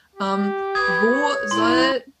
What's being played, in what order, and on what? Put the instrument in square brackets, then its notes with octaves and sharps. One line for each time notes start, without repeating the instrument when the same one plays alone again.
[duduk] G4
[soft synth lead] B4 [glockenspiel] D#6 G#6
[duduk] C#5
[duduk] A#2 [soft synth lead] E4 [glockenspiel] C6
[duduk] F#3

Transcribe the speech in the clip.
Ähm, wo soll